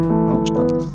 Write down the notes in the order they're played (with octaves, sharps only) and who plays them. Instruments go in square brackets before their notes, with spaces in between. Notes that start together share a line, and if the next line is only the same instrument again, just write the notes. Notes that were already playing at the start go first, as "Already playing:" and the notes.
Already playing: [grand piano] E3
A3
E3
B3